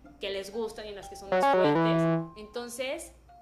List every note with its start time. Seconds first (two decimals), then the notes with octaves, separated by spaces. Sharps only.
1.32 F#3
1.43 C#4
1.54 F#3
1.64 D3
1.75 E3